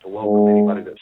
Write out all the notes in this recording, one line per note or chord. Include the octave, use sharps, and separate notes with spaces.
G#2